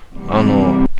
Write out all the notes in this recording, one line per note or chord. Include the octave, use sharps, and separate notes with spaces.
E2 C3 G3 A#3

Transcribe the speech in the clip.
あの、